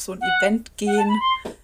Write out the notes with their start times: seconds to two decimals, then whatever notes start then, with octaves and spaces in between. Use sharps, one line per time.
0.21 F#5
0.87 F#5
0.97 A5
1.08 B5
1.20 C6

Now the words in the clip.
so ein Event gehen.